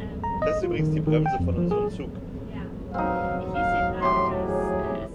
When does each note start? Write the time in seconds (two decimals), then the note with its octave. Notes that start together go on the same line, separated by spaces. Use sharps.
0.24 A#5
0.42 D#5
0.63 F4
0.79 D#3
1.07 D#3
1.26 G5
1.40 F2
1.58 F3
1.71 G#4
2.94 F#3 C4 D#4 F5
3.56 F5
4.02 A2 G4 C6
4.44 G#4